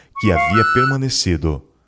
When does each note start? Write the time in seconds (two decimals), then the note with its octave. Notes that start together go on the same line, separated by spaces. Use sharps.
0.16 C#6
0.34 F5 C#6
0.54 E6 F#6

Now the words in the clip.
que havia permanecido.